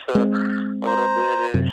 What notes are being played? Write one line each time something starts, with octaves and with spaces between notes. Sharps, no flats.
G#3 C4
C5 A#5
F#2 C3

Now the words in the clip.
se vrodili